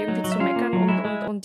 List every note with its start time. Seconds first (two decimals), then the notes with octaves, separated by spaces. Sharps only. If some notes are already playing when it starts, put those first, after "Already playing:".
Already playing: D#4 D#5
0.08 F#3
0.24 F#3
0.32 E5
0.40 C#4 F4 F5
0.56 A#3
0.73 F#3
0.88 G#3 E4 E5
1.05 G#3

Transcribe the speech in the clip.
irgendwie zu meckern und, und, und